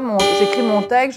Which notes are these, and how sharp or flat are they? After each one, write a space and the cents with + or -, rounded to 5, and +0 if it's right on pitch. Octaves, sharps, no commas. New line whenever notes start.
D4 +0 G4 +30